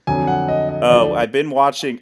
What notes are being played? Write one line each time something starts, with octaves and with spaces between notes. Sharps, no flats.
F2 D3 F#3 G#5
F#5
D#5
D#5
D2 D3 F3 D5